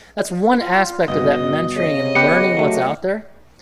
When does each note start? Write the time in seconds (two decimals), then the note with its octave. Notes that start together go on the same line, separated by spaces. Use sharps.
0.61 F4
1.08 G1 B2 D#5
1.76 C#3 D#5
2.15 B3 G4 B4 C#7
2.57 F#3 A3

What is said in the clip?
that's one aspect of that mentoring and learning what's out there.